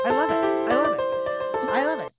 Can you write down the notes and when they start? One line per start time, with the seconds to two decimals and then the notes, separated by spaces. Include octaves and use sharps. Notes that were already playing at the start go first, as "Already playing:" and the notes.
Already playing: C5
0.10 A4
0.29 E4
0.43 G4
0.70 D5
0.85 D5
0.98 C5
1.12 C5
1.26 D5
1.40 C5
1.54 A4
1.68 C5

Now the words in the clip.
I love it. I love it. I love it.